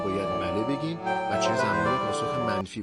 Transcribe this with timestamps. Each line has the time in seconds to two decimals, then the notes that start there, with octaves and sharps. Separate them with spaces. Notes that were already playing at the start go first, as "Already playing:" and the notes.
Already playing: E3 D5
0.09 F#2
0.27 A2
0.45 F#3
0.62 A2
0.80 A2
0.97 F#3
1.06 G5
1.15 A2
1.32 F#3 E5
1.45 C5
1.50 C3
1.58 B4
1.66 E2
1.72 C5
1.85 G3 D5
2.03 D3
2.19 E2
2.37 F#3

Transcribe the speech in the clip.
باید بله بگین و چه زمانی پاسخ منفی